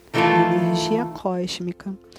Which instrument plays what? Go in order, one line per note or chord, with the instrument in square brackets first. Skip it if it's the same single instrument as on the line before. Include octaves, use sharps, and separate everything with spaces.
[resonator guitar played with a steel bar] D#3 E3 A3 C#4 F4 A4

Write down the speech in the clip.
a energia cósmica